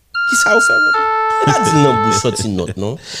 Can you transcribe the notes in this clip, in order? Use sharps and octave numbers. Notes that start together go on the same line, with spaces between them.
F6
A4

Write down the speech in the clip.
Qui ça a fait vraiment? Et pas dire non, bouche sorti note, non?